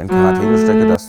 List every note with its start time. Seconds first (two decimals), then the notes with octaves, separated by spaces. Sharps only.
0.10 F#3
0.44 A3